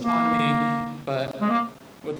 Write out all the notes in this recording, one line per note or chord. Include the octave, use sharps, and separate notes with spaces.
A#3
G#3
A#3